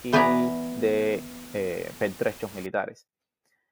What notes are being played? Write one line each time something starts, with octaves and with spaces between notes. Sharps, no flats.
E3 B3 B4 D5 G#5 A#5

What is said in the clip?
y de eh, pertrechos militares.